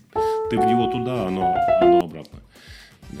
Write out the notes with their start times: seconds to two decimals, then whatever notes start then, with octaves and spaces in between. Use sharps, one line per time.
0.16 A4 A5
0.57 F#4 F#5
1.41 F#5
1.55 F5
1.68 E5
1.81 F4 F5